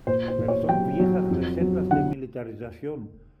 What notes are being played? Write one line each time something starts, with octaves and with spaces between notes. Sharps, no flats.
A#2 C5
C5
A#2
C#5
F#3 G5
F#3
F2
F#3
D3 F#5